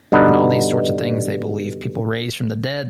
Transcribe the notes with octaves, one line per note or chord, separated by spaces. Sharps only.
G2 B2 D3 D#4 B4